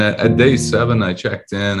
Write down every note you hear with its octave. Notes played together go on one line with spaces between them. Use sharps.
F2 D#3 A#3 F4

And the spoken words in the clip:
At, at day seven i checked in.